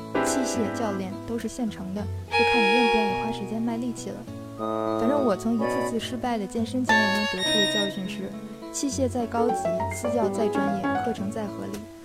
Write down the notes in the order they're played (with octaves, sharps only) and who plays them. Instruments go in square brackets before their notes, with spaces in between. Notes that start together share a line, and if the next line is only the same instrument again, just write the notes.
[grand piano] C4 D4 E4 G4 G#4 B4
[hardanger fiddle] A#4 G#5
[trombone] A2 [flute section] D#6
[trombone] B2 [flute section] C#4 D5 B5
[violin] C#5 [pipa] A5
[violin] D#4 A#6
[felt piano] A4
G5
E5
A#5
C7
D5
G3
G#4
C#4
F5
C#4
F#5